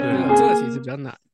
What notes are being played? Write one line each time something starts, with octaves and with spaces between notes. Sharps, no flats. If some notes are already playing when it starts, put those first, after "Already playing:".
Already playing: C#4
C3
A#3 G#4